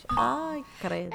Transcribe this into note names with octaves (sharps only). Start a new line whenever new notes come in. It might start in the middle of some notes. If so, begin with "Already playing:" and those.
D#6
D#4 A#5 C#6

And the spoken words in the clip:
Ai, credo.